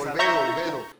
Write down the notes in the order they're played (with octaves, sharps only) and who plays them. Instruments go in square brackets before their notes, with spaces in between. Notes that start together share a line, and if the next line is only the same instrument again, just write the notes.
[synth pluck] E5 A#5 C#6 G6 A#6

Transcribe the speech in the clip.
Olmedo, Olmedo.